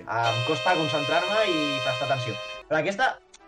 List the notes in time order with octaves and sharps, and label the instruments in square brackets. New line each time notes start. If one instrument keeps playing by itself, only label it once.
[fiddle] C5 D#5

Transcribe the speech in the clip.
uh, em costa concentrar-me i prestar atenció. Però aquesta,